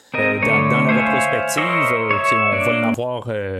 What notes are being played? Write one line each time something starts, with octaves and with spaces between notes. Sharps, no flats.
C4 A#4 D#5
D3 A3 C#5
C5 C#5 E5 F5 G#5
A#4 C5 C#5 D#5 E5
C#5 E5
A#3 D4 D5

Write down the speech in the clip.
euh, dans, la rétrospective. on va en avoir